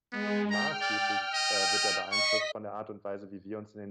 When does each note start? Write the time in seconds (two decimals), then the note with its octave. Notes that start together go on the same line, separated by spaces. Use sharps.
0.12 G#3 B3
0.50 G5 A#5 F6
0.81 D5
1.34 D#5
2.12 D#5 C#6 B6